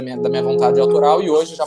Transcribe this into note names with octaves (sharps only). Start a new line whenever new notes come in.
F3 G#4